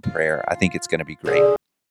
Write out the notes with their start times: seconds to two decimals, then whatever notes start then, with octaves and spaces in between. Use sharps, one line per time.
0.04 F4
1.26 D3 F3 G#4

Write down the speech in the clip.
prayer. I think it's going to be great.